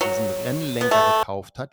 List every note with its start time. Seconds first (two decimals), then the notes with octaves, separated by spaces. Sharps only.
0.01 F#3
0.81 B3
0.91 A3